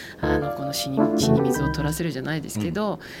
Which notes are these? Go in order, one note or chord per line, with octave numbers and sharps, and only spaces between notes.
D2 D#4 F4 A4 B4 G#6
D5 F5
A3 D4 E4 F4
F2 C#3 E3 A3 F#4
B3 F#4 G4 A4 B4
C2 D#3 B5 G6